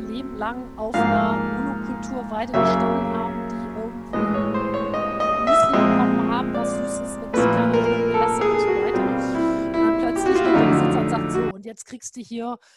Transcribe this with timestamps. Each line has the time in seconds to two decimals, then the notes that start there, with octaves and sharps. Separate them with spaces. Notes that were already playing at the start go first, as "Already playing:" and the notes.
Already playing: F#3 A3 C4
0.94 G#2 F3 A#3 F5
2.54 F#2 C#3 F#3 A#3 E5
4.13 A2 E3 G#3 D#5
4.34 C#5
4.54 C5
4.74 C#5
4.94 D#5
5.20 D#5
5.47 E5
5.73 A#2 F3 G#3 C4 D#5
6.54 D5
7.33 A#2 F3 A3 B4
7.74 A#4
8.14 A4
8.41 G#4
8.67 F#4
8.94 B2 G3 C4 F4
9.35 E4
9.74 E4
10.16 G4
10.26 F#4
10.35 F4
10.45 E4
10.54 F2 D3 F#3 A3 D#4
11.34 F#4